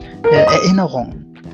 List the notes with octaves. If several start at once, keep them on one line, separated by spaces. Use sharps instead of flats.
A#4
D#5
D#6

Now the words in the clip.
äh, Erinnerungen.